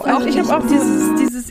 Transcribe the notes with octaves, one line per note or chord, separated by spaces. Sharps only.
C#4 F#4
B3
A#3 C#4
G#3
B2 A#3
B3
A#3
D#4
F#4
C#4